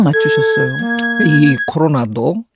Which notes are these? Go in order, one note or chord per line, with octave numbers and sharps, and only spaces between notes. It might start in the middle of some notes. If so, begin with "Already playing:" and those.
A4 G#6
A#3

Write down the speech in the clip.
맞추셨어요? 이 코로나도